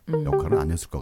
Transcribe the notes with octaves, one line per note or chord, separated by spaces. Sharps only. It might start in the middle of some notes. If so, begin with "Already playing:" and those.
A#4
G4
G4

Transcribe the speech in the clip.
음. 역할은 안 했을 것